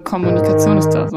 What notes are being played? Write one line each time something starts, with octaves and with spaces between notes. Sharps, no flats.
G#2 D#3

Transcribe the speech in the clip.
Kommunikation ist da, so